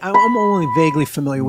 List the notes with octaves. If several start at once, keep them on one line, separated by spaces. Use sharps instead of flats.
B5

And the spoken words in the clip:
I'm only vaguely familiar mm-hmm.